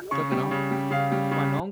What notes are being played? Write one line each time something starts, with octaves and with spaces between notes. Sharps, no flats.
C#3 C#6
G3
C#3
G3
C#3 F5
G3
C#3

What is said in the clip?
creo que no. ¿Quanon?